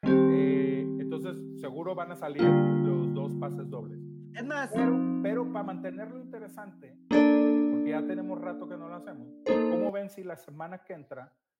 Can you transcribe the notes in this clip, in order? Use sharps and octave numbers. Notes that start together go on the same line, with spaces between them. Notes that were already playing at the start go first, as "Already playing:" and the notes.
D#3 G3 C4 G4
D3 G3 A#3 F4
F3 C4 D#4
A#3 D4 A4 D5
A#3 D#4 A4 C5